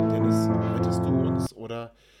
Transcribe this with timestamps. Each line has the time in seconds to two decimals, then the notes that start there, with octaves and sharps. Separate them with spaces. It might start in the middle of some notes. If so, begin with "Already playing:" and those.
Already playing: A2 E3 A3
0.20 A2
0.49 F2
0.79 F2
1.08 C3